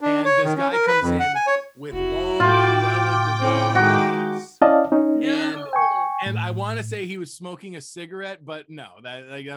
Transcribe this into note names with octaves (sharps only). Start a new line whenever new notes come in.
D4
C#5
D#3
C#4
A#4
B4
F2
F#5
G#5
C#5
F1 E4 F#4
A2 F4 G5 D6
C4 C#4 E4
D#3 G#3 F#4
C#4 E4 D5 D#5 F5 A5
C#4 D#4
G5 G#5 C#6
A2